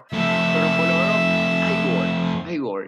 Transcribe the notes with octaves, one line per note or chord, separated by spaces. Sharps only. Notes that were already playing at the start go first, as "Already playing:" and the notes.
F2 A3 E5